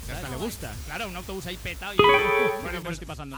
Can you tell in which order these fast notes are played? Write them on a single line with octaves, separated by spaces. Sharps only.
G#4 B5 C#5 G5 A4